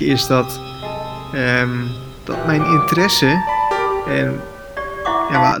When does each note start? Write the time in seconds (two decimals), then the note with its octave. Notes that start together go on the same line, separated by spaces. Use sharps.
0.09 C3 G4 D#6 E6
0.82 G#3 A4
2.31 A#2 E3 G4 F#6
2.59 D#3 F#3 G#3 D6
2.98 A#5
3.24 A5
3.47 D5 B5
3.71 G4 A#4 D6
4.08 C#5
4.77 G4 D5
5.05 E4 C5 E5 F#5 C#6 D6
5.34 D#4 F#4 C5 E5 F5 A5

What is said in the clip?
is dat, um, dat mijn interesse. En ja,